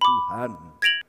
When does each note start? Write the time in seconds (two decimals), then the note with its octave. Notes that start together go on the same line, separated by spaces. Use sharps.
0.01 B5 D6
0.82 G#6 A#6 D7 F7 F#7